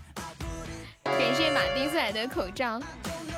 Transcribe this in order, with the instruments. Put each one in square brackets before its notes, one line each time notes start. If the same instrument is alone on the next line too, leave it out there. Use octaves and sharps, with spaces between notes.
[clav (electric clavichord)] C#3 F#4 G#4 [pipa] E4 [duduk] C#5 [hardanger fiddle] D5 F5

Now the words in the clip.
感谢马丁送来的口罩。